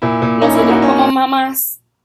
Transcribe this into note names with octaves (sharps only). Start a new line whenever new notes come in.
A#2 E4
A#2
C#4 D#4
E4
A#3
D#4 F#4
C#4